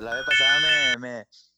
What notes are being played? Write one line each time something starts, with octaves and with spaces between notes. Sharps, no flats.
F#6
A6 C#7 E7 G7
F#6
A6 C#7 E7 G7